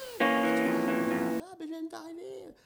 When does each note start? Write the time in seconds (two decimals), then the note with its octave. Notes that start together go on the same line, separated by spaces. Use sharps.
0.20 E3 A#3 C#4
0.43 E3
0.65 F2
0.88 E3
1.11 F2